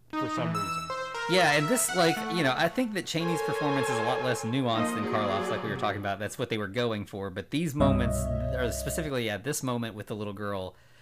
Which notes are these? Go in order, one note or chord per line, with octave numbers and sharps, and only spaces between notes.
D#4
E3
E6
C5
A#4
E5
F#5
A3
A4 A#4 C5 C#5 G#5
F3 A#3 D#4 D#5
F#3 G#4 D5
C2 G2 B2 C#5 D#5 E5